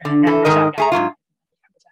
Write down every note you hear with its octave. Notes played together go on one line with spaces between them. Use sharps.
D3
E3 A4
G#2 D#3 A#4 D#5
A3 G#4 A#5
G#2 B2 F#3 F4